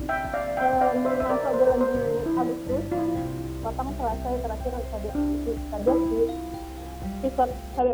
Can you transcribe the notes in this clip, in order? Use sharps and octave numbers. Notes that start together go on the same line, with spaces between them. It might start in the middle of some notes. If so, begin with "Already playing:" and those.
E5 G5
D5 F5
E5 G5
D5 F5
C5 E5
E5
A#4 D5
C5
A#4
C5
E4
F4
E4
D4
E4